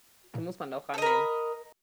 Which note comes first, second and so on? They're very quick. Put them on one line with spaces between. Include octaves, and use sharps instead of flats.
A4 D#5 A#4 B5